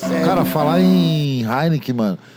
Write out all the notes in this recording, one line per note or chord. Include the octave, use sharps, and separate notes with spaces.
F#2 F#3 C4 E5
F#2 F#3 C4 E5